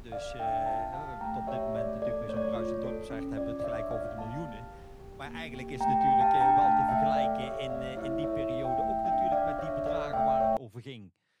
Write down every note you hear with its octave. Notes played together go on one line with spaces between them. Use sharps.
A4 D5 F5
D4 E5 G5
F4 F5 A5
G4 F5 A5
A3 G5 A#5
G4 C#5 E5
A3 D5
A4 D5
A3 C#5
D5
C#5
F4
A4
C#4
F4 D5
D5
D4 C#5 E5
F4 D5 F5
A#3 F5 A5
G4
G4
G4
A#3
G4
A3 G5 A#5
G5 A#5
G4
F5 A5
D4
G5 A#5
A3 F5 A5
A3 E5 G5
A4 D5 F5
G4 C#5 E5
A3 D5 F5
E4 C#5 E5
A4 C#5 E5
E4
E5 G5
A3
D4 E5 G5
D4 D5 F5
D4 C#5 E5
A4 D5 F5
A3 E5 G5
A3 C#5 E5